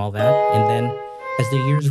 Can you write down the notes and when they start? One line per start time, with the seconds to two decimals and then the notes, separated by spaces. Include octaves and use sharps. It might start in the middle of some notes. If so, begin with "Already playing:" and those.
0.19 G#4 B4 D#5
1.21 C5